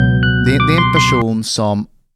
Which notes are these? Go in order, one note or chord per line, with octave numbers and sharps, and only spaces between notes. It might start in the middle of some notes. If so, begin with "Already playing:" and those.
Already playing: C#2 B2 F#3 B3 G6
F#6
D6
C6
C6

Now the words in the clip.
det, det är en person som